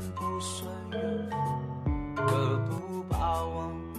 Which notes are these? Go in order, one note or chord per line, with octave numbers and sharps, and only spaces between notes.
C6
G#3 A4 A#4 E5
C#3 A5 A#6
A2 C#3 G#4 E5 C6 F6